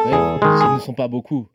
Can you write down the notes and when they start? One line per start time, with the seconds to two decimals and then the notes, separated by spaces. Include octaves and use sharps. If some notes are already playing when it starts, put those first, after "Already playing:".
Already playing: A4
0.12 E2 G#4
0.42 D#3 G#3
0.61 G#4